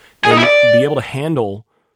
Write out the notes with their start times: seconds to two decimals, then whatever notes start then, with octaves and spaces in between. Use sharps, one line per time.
0.25 G#4
0.31 D#4
0.38 E4
0.44 D5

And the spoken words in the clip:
and be able to handle